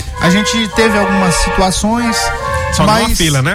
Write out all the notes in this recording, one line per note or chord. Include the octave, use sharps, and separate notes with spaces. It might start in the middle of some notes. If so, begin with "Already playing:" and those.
B4 C6 G#6
A#4 C#5 D5 G#5 A5
A#4 D5 F5 G5 A#5
C5 C#5 A5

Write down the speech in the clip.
A gente teve algumas situações. Só mas, numa fila, né?